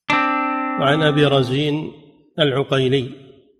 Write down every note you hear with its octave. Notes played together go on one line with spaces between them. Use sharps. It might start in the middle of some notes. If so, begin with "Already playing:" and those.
C4 D4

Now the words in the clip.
وعن أبي رزين العقيلي